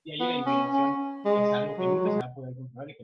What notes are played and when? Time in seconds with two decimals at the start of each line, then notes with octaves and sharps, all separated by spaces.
0.20 B3
0.46 C#4
0.73 C#4
1.25 G#3
1.78 F#3
1.95 F#3
2.05 G#3